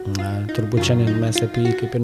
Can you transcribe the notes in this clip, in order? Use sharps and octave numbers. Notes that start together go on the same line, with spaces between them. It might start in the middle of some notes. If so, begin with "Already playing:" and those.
Already playing: F#4
F4
D#4
F#2 C#3 F#3 F4
D#4
F4
F4
F#4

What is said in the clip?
Na, turbūt šiandien mes apie jį kaip ir